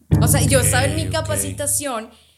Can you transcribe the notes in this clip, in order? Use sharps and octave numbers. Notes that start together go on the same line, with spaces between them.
D#2 G#2 D3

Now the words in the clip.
O sea, yo estaba en mi capacitación